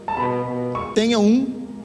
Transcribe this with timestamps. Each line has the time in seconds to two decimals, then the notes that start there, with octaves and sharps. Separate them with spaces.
0.08 A5
0.17 B2 B5
0.46 B2
0.75 C#6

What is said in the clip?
Tenha um